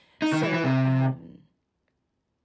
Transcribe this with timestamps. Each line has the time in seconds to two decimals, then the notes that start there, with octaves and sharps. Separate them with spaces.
0.22 D#4
0.33 D#3
0.43 E3
0.54 E3
0.64 C3